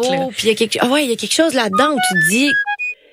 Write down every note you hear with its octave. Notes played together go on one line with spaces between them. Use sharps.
D#6
F#5
A6
E7
G#6
G#5
D#7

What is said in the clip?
beau. Là. Puis il y a quelque ah ouais, il y a quelque chose là-dedans où tu te dis